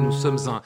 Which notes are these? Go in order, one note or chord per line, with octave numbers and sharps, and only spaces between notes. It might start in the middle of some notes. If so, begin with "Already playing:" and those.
Already playing: C#3